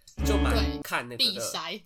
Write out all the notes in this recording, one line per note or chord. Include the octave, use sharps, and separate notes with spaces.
C#2 D3 C#4